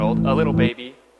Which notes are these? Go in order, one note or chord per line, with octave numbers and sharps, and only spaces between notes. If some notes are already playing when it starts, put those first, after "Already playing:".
Already playing: A1 A2 E3
A1
A2 E3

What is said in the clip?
old, a little baby,